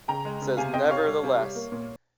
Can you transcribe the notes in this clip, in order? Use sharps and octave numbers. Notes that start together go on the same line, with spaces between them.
C#3 G5 A#5
G#3
C#3
C3 F5 G#5
C4 D#5 G5
C3 C#5 F5
G3
C3
G3
A#3
A#2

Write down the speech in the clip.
says, Nevertheless,